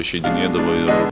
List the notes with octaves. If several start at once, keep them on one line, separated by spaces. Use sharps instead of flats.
B2 G#3 D4 F5
B2 G#3 D4
D3 G#3 B3 D4 D#5